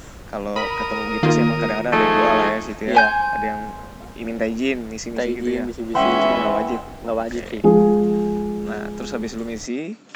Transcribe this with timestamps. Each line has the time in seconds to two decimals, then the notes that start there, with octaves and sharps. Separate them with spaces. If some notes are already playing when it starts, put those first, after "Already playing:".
0.56 A#4 B5 D#6
1.23 D#3 A#3 F4
1.92 F3 A3 D#4 G#4
2.95 C5 G#5 G6
5.95 E3 G#3 C#4 E5 F#5 G5 C6
7.64 F3 G#3 G#4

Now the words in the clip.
kalau ketemu begitu sih emang kadang-kadang ada yang doa lah ya situ ya. Iya. Ada yang minta izin, misi-misi gitu ya. misi-misi. Cuma nggak wajib. nggak wajib Oke. sih Nah, terus habis lu misi,